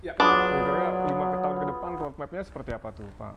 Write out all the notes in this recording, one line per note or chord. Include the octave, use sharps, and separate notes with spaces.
F#3 B3 D4 F4 G#4